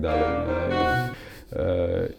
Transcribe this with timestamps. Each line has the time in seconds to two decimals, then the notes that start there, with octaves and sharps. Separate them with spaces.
0.08 E2 A3 A#3 D5
0.46 D#3 G3 D#4 C5
0.69 F#4
0.92 B2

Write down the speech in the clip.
dalej. Nie? I, yy,